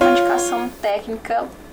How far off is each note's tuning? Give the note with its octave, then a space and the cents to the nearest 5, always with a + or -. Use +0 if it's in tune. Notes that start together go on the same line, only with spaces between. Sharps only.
F4 +0 C#5 +5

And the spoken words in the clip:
uma indicação técnica